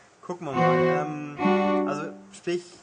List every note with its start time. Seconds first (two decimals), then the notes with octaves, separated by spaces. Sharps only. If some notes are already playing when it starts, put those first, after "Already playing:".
0.53 E3 B3 F#4 C5
1.39 G3 D4 F#4